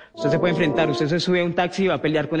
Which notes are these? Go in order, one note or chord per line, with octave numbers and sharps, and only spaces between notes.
A2 G3 A#3 E4
F4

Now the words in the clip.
Usted se puede enfrentar, usted se sube a un taxi y va a pelear con